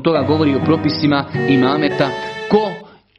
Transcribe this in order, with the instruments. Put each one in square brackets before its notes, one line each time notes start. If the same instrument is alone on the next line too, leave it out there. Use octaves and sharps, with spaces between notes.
[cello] G2 D#4 [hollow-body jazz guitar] E5
[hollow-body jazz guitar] E2 D#3 B3
[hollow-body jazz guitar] C#3 G3 A#3 [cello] F#4
[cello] A4 [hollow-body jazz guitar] C#5 E5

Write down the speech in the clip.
toga govori o propisima imameta, ko